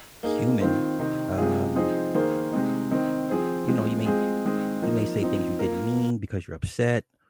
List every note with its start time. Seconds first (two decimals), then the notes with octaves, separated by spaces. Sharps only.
0.23 A#3 D#4 G#4
0.61 D#3 C4 F4 C5
0.99 C3 D#3 C4 D#4
1.38 C3 G#3 F4 G#4
1.76 F3 C4 D#4 G#4 C5
2.14 D#3 A#3 G#4 C5
2.52 C3 G#3 C4 D#4
2.91 D#3 C4 D#4
3.29 F3 C4 G#4 C5
3.68 F3 G#3 C4
4.06 G#3 C4 F4 G#4
4.45 D#3 G#3 C4 G#4
4.82 F3 A#3 D#4
5.21 F3 C4 D#4
5.59 A#3 F4 A#4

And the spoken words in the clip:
human, um, you know, you may you may say things you didn't mean because you're upset,